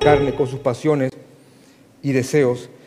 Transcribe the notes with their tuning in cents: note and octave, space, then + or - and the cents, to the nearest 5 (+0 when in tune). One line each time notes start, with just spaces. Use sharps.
G#4 +15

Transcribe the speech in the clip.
carne con sus pasiones y deseos.